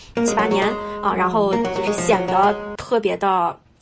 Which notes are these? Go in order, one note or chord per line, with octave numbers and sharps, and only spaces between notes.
A#3
G#3
F#3
F#3
G#3
A#3
F#3
F#3
G#3
F3
F#3
F#3
G#3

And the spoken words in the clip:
七八年啊，然后就是显得特别的